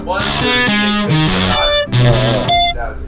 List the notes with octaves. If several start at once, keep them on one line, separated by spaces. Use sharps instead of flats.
C#2
B3
G#3
D#3
F#2
D5
B2
B2
F5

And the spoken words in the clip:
ones will be like fixed a lot. Themselves.